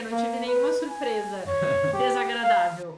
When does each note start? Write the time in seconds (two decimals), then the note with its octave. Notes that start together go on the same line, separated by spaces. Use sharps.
0.12 A#3
0.47 B4
0.89 G#5
1.47 C#5
1.93 G4
2.43 F5